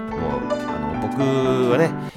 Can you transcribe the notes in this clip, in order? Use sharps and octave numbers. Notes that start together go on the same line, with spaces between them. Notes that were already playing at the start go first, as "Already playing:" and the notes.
Already playing: A3
A4
B2
B4
D4
D5
A3 A5
B2 G5
B2 E5
G3 E4
E4
D3 D4